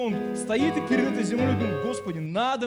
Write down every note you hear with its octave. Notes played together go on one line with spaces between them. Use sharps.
F3 G#3 B3
E3 G#3 F#4
F#3 G3 D4 E4 G#4
G#3 B3 D#4
G2 D3 F3 C4 D#4
G#4 C5 C#5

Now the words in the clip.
он стоит и перед этой землей думает, Господи, надо